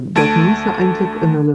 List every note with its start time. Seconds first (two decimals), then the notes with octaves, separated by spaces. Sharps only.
0.15 D2 A3 A5 G#6 D7 D#7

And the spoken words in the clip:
dat mense eintlik in hulle